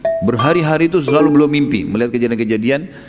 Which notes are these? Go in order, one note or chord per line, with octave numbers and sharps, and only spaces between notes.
E5
D6
A4
D4